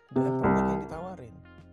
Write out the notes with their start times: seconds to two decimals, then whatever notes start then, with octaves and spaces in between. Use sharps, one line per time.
0.16 C3
0.43 C2